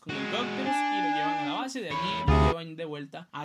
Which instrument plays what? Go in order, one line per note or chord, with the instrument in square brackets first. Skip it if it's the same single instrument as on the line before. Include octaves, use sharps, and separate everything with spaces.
[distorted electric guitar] G#3 F#4
[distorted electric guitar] D4 [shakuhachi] G#5
[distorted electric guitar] E2 C#5 [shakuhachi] B5
[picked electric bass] D2 [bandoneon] C3 G#4 [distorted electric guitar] F4 F#4